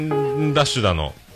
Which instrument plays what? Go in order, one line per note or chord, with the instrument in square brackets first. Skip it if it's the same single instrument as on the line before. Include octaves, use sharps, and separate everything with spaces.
[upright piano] G#4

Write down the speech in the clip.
ダッシュだの、